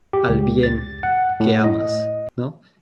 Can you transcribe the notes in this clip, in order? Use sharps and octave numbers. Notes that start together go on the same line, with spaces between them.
G4
C#2
A6
F#5
A2
D#5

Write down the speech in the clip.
al bien que amas, ¿no?